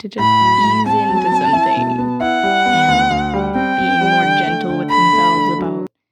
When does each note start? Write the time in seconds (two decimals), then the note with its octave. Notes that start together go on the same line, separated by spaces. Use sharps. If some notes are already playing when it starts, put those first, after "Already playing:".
0.19 A2 B5
0.41 F#3
0.64 A2
0.86 C4 A5
1.09 F#3
1.31 C4
1.53 E4
1.77 B2
1.98 B3
2.21 E4 F#5
2.43 G3
2.66 B3
2.88 D2
3.10 D2
3.34 G3
3.55 C4 G5
3.78 C4
4.01 G3
4.22 D3
4.46 A3
4.68 D3
4.90 D3 B5
5.13 A3
5.35 D3
5.58 F#3